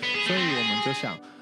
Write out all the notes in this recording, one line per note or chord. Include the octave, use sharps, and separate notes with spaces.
B3
G#4
A3
C4
G#4